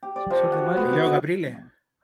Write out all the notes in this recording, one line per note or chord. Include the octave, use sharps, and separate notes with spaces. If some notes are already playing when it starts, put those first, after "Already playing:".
G4
D5
F3
F#4
B3
F#4
D#5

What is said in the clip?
Sucesor de Mario. Leo Caprile.